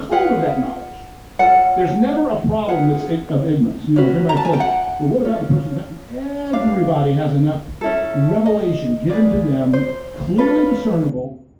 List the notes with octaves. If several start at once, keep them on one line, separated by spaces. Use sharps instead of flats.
F4 G#4 B4 F#5
C#4 F4 A4 F#5
F4 G#4 B4 F#5
C#4 F#4 B4
A#5
A5
G#5
G5
F#5
C#4 F4 A4
D4 G4 B4 F5
C#4 E4 A4
D#5
F4 G#4 B4 D5
C5
C#4 F4 A4 B4